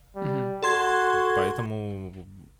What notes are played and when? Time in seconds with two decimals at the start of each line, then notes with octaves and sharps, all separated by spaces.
0.16 G3
0.63 F#4 A4 C6 G#6